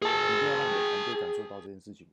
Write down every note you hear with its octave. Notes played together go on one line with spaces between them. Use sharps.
G#4 A5